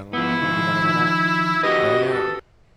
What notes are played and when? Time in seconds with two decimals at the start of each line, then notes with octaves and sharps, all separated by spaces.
0.13 F3 B3 E4
0.42 D#3 F3
1.63 F#4 G4 B4 D#5
2.10 A4